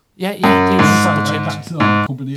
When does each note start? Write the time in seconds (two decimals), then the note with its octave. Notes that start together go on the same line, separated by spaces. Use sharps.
0.44 F#2
0.79 G#2
1.80 G#2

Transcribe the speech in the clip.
Ja, ja, det er jo Mozart super tændt. lang tid om at komponere.